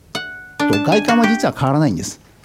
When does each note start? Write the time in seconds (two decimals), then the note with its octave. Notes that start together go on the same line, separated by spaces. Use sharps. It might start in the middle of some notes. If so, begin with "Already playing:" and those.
0.15 F#5
0.60 D4
0.73 A5
0.92 G#5
1.08 F#4
1.24 G4